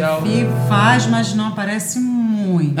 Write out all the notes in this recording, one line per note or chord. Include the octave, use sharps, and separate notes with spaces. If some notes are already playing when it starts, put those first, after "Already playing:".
B2 D3 E3 A3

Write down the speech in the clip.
é Ele faz, mas não aparece muito.